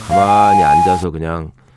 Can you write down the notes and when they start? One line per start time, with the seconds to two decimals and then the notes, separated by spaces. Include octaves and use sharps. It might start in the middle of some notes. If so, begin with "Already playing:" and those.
0.11 F5
0.28 G#5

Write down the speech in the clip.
가만히 앉아서 그냥